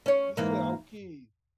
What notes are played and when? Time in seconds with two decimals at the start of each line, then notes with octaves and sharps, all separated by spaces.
0.06 C#4 C#5
0.37 G#2 E3 A#3